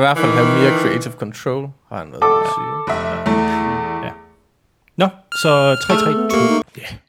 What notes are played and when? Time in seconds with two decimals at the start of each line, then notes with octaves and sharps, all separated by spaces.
0.16 D#3 E3
2.22 A4 D6
2.87 F1 E5
3.26 E2 A3
5.32 F6
5.89 A3 G#4
6.16 B3
6.31 A#3 G4 C#6
6.49 D#4